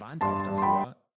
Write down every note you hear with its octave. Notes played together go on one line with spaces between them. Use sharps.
G2 A5 C6
G2
C6
G5 B5